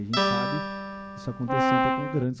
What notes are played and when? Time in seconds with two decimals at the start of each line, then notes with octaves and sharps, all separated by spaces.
0.14 G3 E5
1.50 C4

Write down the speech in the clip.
a gente sabe isso acontecendo até com grandes